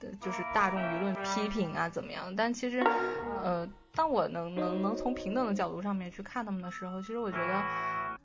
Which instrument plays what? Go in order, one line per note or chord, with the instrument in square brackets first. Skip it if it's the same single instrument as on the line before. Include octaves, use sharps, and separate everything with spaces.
[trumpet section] A#3 E4 A#5 D6
A#3 C#4 E5 G5
G3
[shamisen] F#4 A#4
[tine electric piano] D#4 F#4 C5 C#5 D#5
[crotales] E6
[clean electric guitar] A2 E3 E4 [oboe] F#4 [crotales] C#6 F6 D#7